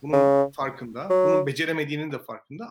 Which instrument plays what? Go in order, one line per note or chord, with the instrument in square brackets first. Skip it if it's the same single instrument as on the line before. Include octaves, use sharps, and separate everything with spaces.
[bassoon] C#3
F#3